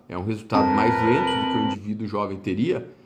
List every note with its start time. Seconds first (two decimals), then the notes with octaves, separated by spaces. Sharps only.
0.55 F2 A#4 B4 A5
1.27 F#7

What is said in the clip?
É um resultado mais lento do que o indivíduo jovem teria,